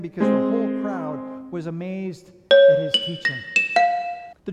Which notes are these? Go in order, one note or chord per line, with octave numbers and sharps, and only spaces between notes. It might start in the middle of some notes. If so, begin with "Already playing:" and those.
G#3 C4
C#5
F#7
A#6
E7
F5